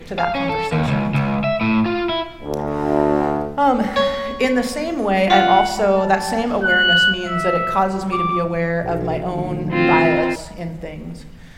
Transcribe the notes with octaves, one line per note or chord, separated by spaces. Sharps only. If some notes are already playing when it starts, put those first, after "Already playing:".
F5
C#4
A4
D#2
C#2
C#2
E5
A2
F4
E4
D2
C#5
F4 F#5
A5
F#6
E5
D6
B1
D2 B2 D#3
C4 F4 C5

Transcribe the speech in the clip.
to that conversation. Um, in the same way, I'm also, that same awareness means that it causes me to be aware of my own bias in things.